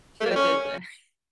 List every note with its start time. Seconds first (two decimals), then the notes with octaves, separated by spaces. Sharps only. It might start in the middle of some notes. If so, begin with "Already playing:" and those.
0.21 A3
0.26 A#3
0.31 G3
0.36 C#4